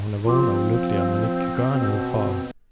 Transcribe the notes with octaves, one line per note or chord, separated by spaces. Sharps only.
F3 C4 F4 C6 D6
B2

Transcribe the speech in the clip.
hun er vågen og ulykkelig, og man ikke kan gøre noget for at,